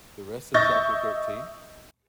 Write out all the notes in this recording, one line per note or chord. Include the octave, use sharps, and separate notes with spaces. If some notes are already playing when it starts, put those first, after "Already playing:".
D#5 E5 C#6 G6 A6 A#6